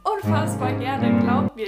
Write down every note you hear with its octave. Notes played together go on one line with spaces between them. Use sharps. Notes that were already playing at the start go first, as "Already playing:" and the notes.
G#2 C3 F3 A#3 C#4
G#2
G2 A#2 D3 G3 C4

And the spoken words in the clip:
unfassbar gerne, glaub mir.